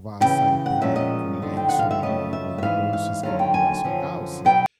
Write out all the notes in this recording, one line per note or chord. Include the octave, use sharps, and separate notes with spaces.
D#2 C#3 E3 G5
F#5
A#2 F3 G#3 C#4 E5
D#5
D#2 D3 F3
G5
F#5
F5
E5
C#3 F3 A3 D#5
E5
E5
G#2 E3 G3 F5
F5
D#2 D3 F#3 F5
G5
G#5
F#2 D3 F3
B2 F#3 B3 G5